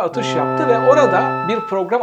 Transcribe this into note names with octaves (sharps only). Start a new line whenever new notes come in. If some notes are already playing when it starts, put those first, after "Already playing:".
C3 A5 E6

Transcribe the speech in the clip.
atış yaptı ve orada bir program